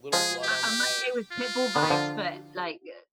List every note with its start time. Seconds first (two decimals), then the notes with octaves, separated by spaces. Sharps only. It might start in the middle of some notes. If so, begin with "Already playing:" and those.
0.13 F3 G#3 G#4
0.43 G4
1.32 F4
1.76 D3
1.83 D#3
1.90 D3 F3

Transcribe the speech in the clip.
Little blood. On the phone. I, am okay with pit bull bites, but like